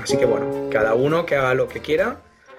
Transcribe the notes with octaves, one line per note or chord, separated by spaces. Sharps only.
C#3 C#4 G#4